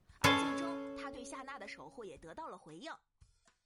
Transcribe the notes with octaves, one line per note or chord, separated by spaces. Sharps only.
C#4 A4 B4 C#5 A5 C6